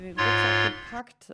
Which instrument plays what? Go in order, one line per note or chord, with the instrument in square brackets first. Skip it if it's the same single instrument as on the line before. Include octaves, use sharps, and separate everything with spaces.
[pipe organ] G#2 F4 C#5 C6